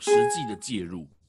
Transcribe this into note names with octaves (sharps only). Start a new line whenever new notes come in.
G#4